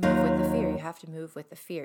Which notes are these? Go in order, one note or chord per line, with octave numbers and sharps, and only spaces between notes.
D#2 F#3 D#4 F4